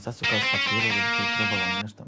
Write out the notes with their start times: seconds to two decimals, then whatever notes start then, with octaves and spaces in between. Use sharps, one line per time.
0.24 A#3
0.31 B3
0.43 C4
0.55 C#4
0.67 C4
0.80 A3
0.91 A#3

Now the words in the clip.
Sad su kao skapirali da bi to trebalo nešto.